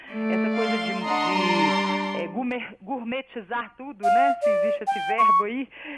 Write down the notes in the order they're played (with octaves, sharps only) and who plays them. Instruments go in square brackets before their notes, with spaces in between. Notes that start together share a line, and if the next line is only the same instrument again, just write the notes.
[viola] A3 D5
[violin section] F5 C6
[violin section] D4 A#5 C6 [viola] D#5 F#5
[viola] G3 D5
[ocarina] F5
D5
G5
C#6